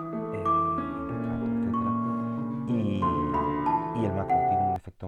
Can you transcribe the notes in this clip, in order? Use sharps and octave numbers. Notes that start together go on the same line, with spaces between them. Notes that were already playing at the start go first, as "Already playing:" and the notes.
Already playing: E3 D#6
A3
E3 D6
C#4
A#2
A#3
A#2 C#6
A#2
C#3
F3
D2 C6
D2 B5
E3 A5
C3
C3 F#5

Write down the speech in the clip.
eh, en retrato, etc. Y, y el macro, tiene un efecto